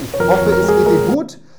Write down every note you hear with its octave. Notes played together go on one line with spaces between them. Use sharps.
C#5
F2 A#4
C#5
F2
A#4
G#3
G#4
G#3 A#4